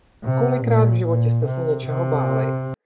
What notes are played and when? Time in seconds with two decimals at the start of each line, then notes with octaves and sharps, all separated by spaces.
0.24 C3
0.65 A#2
1.05 A#2
1.45 C3
1.86 C3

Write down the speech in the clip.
kolikrát v životě jste se něčeho báli,